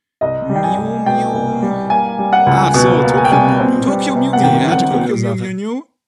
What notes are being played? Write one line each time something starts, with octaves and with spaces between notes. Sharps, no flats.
C2 D#5
G3
G5
G#5
C2
B2 G5
C2
G3
A#3 G#5
G3
F#5
C#2
B2
A#3
G#5
G5
G3 G#5
C4
G3
C3
F#5
D#3 G5
C4 F#5